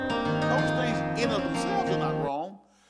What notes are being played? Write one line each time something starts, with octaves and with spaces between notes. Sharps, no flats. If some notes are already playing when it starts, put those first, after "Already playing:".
Already playing: G2 C4 D#4
A#3
D#3
D#4
F2 F4
F2
F2 C#4
C4
F3 A#3
D#3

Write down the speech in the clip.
Pro- Those things in of themselves are not wrong.